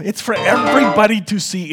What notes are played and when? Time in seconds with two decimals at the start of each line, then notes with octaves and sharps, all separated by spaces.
0.36 D3 G3 A#3 C5 A#5
0.52 D3 D4 F5 D#6
0.66 E4 F4 G4
0.84 B5